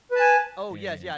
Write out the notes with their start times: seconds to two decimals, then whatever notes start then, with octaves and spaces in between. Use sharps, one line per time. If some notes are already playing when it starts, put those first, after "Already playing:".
0.11 B4
0.15 A5
0.20 G#5